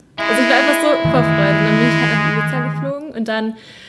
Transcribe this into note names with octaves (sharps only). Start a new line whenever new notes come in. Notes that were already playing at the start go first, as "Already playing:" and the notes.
G#3 E4
D#3 E3 G#3 A3